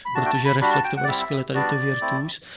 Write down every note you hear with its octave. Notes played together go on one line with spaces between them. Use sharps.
B5
A3 D4 F#4 A5
G5
A5
B5
G3 D4 F#4 B5
A5
G5
F#5
D5
G3 C4 E4 E5
G3 B3 D4 F#4 D5
A3 C4 E4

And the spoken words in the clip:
protože reflektovali skvěle tady to virtus